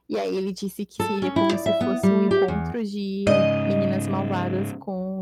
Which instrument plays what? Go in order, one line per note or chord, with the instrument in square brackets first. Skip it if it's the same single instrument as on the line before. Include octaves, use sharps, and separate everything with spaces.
[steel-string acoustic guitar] A4
C#4
E4
D5
E5
B3
G3
G4
E2
[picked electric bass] G#2 C#3 [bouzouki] D#5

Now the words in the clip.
e aí ele disse que seria como se fosse um encontro de meninas malvadas com